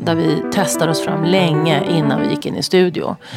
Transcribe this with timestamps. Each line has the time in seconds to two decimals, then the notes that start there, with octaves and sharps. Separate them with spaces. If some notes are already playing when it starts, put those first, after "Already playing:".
0.11 E4
0.27 G4
0.44 B3
0.60 D5
0.74 E4
0.90 G4
1.07 G3
1.23 D4
1.38 D3
1.54 F#4
1.70 G3
1.87 D4
2.02 A3
2.18 D4